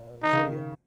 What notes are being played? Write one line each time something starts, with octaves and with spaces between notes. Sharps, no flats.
D#3 D#4
C#3
D#3